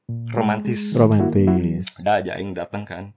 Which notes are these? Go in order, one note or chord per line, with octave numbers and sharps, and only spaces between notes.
A#2
G#3
G#3
D#3
A#3 E4 F#4
F#3 E4 F#4